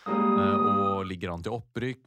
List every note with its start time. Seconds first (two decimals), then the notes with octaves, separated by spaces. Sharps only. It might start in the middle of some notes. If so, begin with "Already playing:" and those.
0.06 G3 G#3 A#3 D#6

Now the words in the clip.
eh, og ligger an til opprykk.